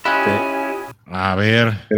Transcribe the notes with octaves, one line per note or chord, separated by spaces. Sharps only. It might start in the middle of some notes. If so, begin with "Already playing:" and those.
C#4 E4 F4 G4 D#5 G#5 B5 F#6